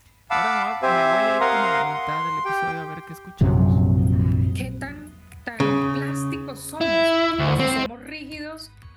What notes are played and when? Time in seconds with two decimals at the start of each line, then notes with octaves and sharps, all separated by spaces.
0.31 F5 F#5 A5 B5 D6 E6
0.83 C4 G4 C5 E5 G#5
1.41 A#4 F5 F#5 A#5 C6 D#6
1.94 C6
2.45 G4 G5
3.41 A#1 F#2 C3 F#3
5.60 C#3
6.81 E4
7.39 D2
7.59 C4